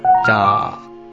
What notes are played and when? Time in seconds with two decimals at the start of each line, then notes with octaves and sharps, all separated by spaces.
0.05 F#5
0.15 A#5
0.25 F6
0.35 F5
0.45 D6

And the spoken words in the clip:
じゃあ、